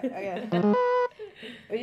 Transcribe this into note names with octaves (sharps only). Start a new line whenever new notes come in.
F3
G#3
B4